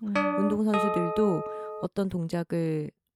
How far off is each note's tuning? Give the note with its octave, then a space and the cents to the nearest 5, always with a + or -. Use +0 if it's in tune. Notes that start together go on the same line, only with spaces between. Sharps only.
D4 +0 D5 -30 D#6 +0
A4 -35 D#5 +0 D#6 +0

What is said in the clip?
음. 운동선수들도 어떤 동작을